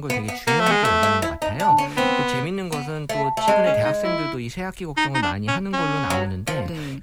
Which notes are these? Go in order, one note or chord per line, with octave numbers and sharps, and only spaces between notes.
B3
B3
A#3 B3
A3
B3
G#3
A3 E4
E4
E4
D#4
D4
C#4
B3 C4
B3
A3
A3
G#3 C4
C#4
D#4
E4
D#4
D#4
D4
C#4
C#4
F#3
F3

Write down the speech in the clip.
걸 되게 중요하게 여기는 것 같아요. 네. 또 재밌는 것은 또 최근에 대학생들도 이 새학기 걱정을 많이 하는 걸로 나오는데 네.